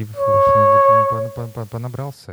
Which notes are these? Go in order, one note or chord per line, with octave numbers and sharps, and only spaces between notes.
C#5